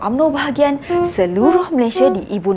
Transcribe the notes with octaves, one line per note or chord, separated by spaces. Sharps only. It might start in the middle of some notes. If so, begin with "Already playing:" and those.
F4
F#4
F#4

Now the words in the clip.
AMNO bahagian seluruh Malaysia di Ibu